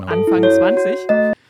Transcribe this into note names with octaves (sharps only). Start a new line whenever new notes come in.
A4
E4
F#4 C#5
F#4
F#4
F#4
A3 D#5